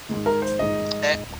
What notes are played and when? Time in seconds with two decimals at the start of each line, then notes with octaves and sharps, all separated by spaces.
0.09 G#2 D#3 G#3 D#4
0.26 A#4
0.42 C5
0.59 G#2 D#3 G#3 D#4 D#5